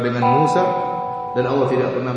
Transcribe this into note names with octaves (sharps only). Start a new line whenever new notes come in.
B4 F#5 G5 B5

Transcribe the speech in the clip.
dengan Musa dan Allah tidak pernah